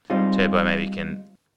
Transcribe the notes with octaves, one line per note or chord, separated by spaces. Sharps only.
G3 G#3 C4 D#4 F4